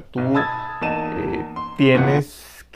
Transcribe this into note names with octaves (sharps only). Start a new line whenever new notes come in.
B1
A5 B5 D#6 E6 G#6 A6
E2 A#3 D#4 A5 D#7 E7
C6
C#2 B2 E3 F4 B4 F#5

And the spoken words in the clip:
tú eh, tienes